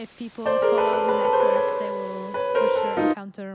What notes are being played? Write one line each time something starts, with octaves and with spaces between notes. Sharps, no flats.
C5 D5
G#4 A#4
A4 B4
A4 B4
B4 C#5
A4 B4
C5
B4 C#5
B4 C#5
B4 C#5
A#4 C5
A4 B4
D#4 F4